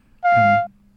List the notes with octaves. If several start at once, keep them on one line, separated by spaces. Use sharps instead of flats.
F5